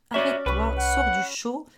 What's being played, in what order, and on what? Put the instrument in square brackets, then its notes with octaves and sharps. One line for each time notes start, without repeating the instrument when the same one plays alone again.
[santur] C#4 D5 [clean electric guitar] F#4 E5
[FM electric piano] C2 [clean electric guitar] B4 [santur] B5 C#6
[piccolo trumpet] F#5